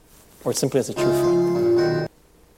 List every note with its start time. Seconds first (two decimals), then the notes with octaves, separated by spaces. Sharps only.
0.96 C#2 D#4 F4 G#4 E5 F5
1.22 F3 G#5 C6
1.55 G2 A#2
1.77 B1 D#3 F#4 F#5 G5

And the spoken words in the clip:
or simply as a true friend.